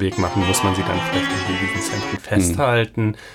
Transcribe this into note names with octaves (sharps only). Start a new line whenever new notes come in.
F4
C3
A#3
B2
E3
C4
C#4
F#4
A3
E4
F#4
C#3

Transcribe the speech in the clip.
Weg machen, muss man sie dann vielleicht irgendwie in diesen Zentren festhalten